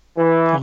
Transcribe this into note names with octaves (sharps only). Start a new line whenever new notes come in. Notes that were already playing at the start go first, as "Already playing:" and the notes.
E3